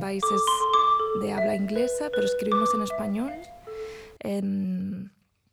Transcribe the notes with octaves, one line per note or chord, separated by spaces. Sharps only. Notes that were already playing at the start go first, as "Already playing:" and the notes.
Already playing: F5
A4 D6
C6
A4
D6
A4
E5
B4
B4
B4 D6
E5
F5
A4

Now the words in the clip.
países de habla inglesa, pero escribimos en español. En,